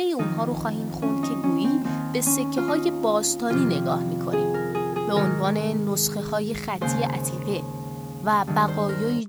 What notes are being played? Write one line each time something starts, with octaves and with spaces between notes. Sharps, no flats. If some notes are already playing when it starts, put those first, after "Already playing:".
F2 D#3 D#4
C#4
D#4
C#4
C4
D#2 D#3 C4
C#4
F4
D#4
F2 C3 D#3 F4
G#4
A#4
G#4
G#4
G#2 D#3 A#4
D#2 C#3 C5
G2 D#3
C5
A#4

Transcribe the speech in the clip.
اونها رو خواهیم خوند که گویی به سکه های باستانی نگاه می‌کنیم. به عنوان نسخه های خطی عتیقه و بقایای